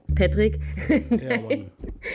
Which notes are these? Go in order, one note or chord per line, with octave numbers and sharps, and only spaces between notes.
D2